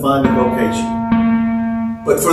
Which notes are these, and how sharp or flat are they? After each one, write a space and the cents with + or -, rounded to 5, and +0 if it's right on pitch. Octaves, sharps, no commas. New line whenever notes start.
A#3 -35
A#3 -40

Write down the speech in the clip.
find a vocation. But for